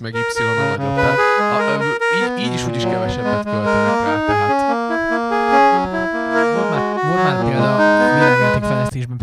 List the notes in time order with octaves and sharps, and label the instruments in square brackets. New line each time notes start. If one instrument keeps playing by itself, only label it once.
[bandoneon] A#4
A#4
C#3
C#3
B4
G#4
G#3
A#4
A#4
A#4
B3
B2
A#2
F#3
B3
G#3
G#3
A#4
A#3
D#4
G#4
C#4
A#3
E4
A#3
G#4
C#4
F#3
E4
A#3
A#4
G#3
F#4
F#4
F#3
A#2
G#3
D#4
B3
B4
G#3
G#3